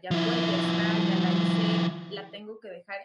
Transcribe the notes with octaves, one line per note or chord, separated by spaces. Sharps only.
F3 E4